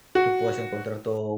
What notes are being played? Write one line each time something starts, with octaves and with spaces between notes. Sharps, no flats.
F#4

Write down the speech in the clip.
tú puedes encontrar todo